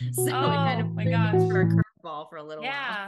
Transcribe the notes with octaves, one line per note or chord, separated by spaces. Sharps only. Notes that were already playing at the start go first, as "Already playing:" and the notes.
Already playing: B2
F#4
A2 E3
A2 E3
F#4
A2 E3